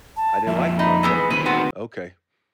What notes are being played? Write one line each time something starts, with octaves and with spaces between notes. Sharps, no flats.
A5
F2 A#2 E5
D#4 B5
E3 G#3 B3
A#2 D#3 C4 B4
B3 F#4 C6